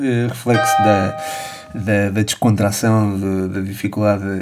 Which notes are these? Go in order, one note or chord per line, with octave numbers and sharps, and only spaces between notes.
D#5 G5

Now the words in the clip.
reflexo da da, da descontração, de, da dificuldade